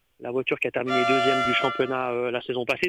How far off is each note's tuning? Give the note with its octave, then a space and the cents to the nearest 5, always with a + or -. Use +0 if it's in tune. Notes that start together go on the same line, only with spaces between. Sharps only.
D5 +0 F5 -30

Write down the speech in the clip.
la voiture qui a terminé deuxième du championnat euh, la saison passée.